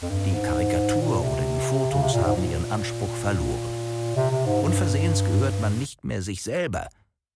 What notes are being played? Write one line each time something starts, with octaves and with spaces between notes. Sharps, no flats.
F2
G2
G#2
A#2
C3
C#3
C3
A#2
G#2
A#2
C3
C3
G#2
G2
G2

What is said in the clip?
die Karikatur oder die Fotos haben ihren Anspruch verloren. Unversehens gehört man nicht mehr sich selber,